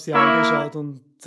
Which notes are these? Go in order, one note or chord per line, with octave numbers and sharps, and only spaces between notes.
A#3 E4 C#5 E5